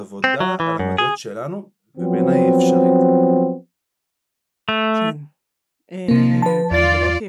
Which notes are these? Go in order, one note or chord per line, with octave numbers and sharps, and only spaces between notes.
C4
F#3
E3
F#2
G#4
F3 F#3 B3 C4
A3
C3 F3 A#3
B4 A5
E2 F4 D5 A6